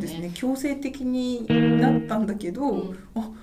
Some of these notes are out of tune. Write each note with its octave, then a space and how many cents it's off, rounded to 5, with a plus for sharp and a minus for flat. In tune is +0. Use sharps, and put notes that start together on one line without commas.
D#3 +45 A#3 +0